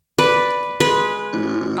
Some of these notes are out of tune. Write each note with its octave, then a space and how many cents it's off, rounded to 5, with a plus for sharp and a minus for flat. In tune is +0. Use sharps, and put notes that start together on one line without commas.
B4 +0 D5 +0
G#3 +0 B4 -15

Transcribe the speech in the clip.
uh,